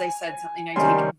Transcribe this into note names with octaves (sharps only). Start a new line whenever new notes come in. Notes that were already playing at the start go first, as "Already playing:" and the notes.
Already playing: G#5
C3 D#3 G3 C#4 G#5 C6